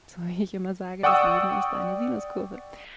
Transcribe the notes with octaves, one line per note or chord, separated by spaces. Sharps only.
D5 F#5 G5 C#6 D#6 E6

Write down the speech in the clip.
So wie ich immer sage, das Leben ist eine Sinuskurve.